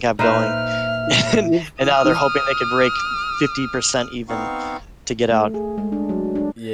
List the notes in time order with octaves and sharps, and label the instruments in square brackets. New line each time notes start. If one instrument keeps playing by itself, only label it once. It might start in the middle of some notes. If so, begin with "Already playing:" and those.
[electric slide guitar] A#2 [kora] D#4 B4 C5 [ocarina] E5 [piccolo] F6
[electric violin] D#6 F6
[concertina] B3 C4 D#4 F5 C#6
[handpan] A3
G#4
G#3
D4
F#3
D4